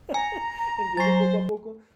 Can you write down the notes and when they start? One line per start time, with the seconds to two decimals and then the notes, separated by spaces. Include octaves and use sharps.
0.14 G#5 A#5
0.97 F#3 C5 G#5 C#6 A6 C7